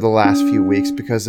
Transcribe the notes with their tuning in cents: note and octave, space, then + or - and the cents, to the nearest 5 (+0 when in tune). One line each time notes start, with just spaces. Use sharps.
C#4 +40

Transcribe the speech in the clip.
the last few weeks because